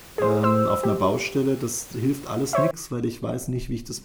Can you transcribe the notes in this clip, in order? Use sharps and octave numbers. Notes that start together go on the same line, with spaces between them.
G#4 C5
C5 E6
G4
C5 C#5 E5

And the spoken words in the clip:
ähm, auf einer Baustelle, das hilft alles nichts, weil ich weiß nicht, wie ich das